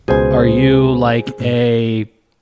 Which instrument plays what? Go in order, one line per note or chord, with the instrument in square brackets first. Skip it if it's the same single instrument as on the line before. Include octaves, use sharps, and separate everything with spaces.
[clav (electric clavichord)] C#2 B2 [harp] G#4 C5 G#5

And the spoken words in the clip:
are you like a